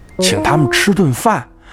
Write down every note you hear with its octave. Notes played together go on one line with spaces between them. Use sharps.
F#3
A#4
D#4
F4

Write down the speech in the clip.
请他们吃顿饭，